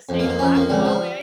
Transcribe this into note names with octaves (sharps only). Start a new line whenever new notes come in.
F2
A#3
F2
A#3
F3 C#4
F2 A#3
C#2 G3
F3